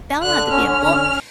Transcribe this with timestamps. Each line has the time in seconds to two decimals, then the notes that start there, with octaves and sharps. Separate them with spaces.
0.22 D3 F#6
0.51 C#4 F6
0.80 D3